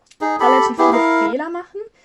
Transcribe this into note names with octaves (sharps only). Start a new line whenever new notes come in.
D#4 G#4
G4 A4 B5
B3 E4 G4 G#4
E4 A#4 F5